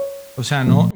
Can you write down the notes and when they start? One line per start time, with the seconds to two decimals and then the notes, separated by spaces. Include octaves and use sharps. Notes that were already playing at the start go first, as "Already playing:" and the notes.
Already playing: C#5
0.67 A#2 F3 A3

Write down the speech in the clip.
o sea, ¿no?